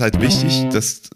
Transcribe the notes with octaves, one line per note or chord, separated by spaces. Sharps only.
F2
G#2
B2
G3
C3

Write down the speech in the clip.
halt wichtig, dass